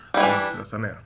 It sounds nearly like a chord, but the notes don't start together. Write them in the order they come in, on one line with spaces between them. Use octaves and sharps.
G3 E4 E3 D4